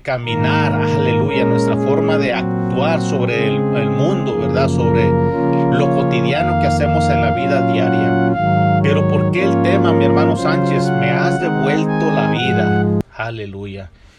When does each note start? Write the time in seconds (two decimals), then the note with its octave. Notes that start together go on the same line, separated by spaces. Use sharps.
0.25 G#2 D#3 A#3 A#4
0.75 A#4
1.25 A#2 G#3 C#4 A#4
1.76 G#4
2.26 A#2 F#3 C4 F#4
3.28 C#3 G#3 C4 G#4
4.28 F#2 C#3 F3 A#3
4.79 A#4
5.30 C#3 F3 A#3 C#4 F4
5.81 C#5
6.31 F2 D#3 A#3 F5
6.82 F5
7.32 A#2 F#3 C#4 F4
7.82 F#5
8.33 G#2 D#3 F#3 F5
8.83 C#5
9.34 G#2 F3 A#3 C#4 F4 C#5
9.85 A#4
10.35 C#3 F#3 C#4 F4 C5
10.85 F#5
11.36 D#3 G#3 C4 D#4
11.86 G#5
12.36 G#2 F3 G#3 F#5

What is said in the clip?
caminar, aleluya, nuestra forma de actuar sobre el, el mundo, ¿verdad? Sobre lo cotidiano que hacemos en la vida diaria. Pero ¿por qué el tema, mi hermano Sánchez? Me has devuelto la vida. Aleluya.